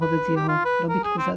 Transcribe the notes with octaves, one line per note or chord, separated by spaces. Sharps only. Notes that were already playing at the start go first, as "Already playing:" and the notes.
B4
G4
F4
B4
A#4
G#4
C4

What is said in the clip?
hovedzieho dobytku